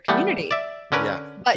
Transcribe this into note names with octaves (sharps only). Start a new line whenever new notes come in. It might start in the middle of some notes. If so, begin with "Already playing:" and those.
E3 G3 A3 B3 F#5
D5 E5
D3 C#4 A#4 B4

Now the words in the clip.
community. Yeah. But